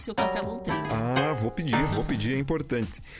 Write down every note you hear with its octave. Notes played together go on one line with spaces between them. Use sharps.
F#3 G3 A#4 D#5
A3 E4 G4
G#4
G#4 C5 D#5 F#5
D#3 D4 D#4 A4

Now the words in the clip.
seu café Lontrinha. Ah, vou pedir, vou pedir, é importante.